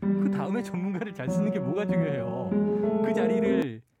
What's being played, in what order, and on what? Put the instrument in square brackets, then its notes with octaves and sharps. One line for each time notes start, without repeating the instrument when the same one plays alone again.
[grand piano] G3
F#3
F#3
G#3
A3
A#3
C4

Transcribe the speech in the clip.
그 다음에 전문가를 잘 쓰는 게 뭐가 중요해요. 음. 그 자리를